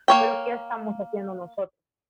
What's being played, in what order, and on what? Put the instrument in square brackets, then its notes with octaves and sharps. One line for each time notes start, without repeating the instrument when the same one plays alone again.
[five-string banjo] A#3 C#5 G5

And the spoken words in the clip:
pero ¿qué estamos haciendo nosotros?